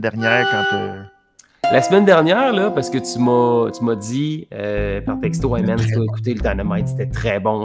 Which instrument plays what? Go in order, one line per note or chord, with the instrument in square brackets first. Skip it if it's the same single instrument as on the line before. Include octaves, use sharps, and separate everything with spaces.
[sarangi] G4 [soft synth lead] F#6
[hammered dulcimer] E4 D#5 [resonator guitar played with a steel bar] F5
[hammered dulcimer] F3 B3 C4
E4 C5
[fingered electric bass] G#1
C4
E3
A1
F#3
A2
B1
F3
C3
A1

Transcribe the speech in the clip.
dernière quand. Euh, la semaine dernière, là, parce que tu m'as, dit euh, par texto, hey man, tu dois écouter le Dynamite, c'était très bon.